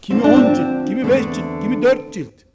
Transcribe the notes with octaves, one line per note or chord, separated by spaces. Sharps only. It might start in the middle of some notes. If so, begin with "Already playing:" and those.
D2 D3 F3 C4
D4
C4
E2 D3 A3